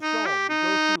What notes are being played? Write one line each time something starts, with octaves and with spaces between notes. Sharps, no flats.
D#4
G4
D#4